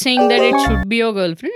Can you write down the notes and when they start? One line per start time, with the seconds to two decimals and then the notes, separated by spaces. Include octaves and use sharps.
0.17 G#4 D5 G5
0.37 G4 C5 D#5
0.51 C#4 G#5 C#6
0.64 C2 F5 A6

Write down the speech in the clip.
saying that it should be your girlfriend.